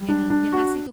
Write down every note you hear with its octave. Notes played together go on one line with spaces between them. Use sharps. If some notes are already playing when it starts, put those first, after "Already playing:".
Already playing: G3
D4
D4
F#4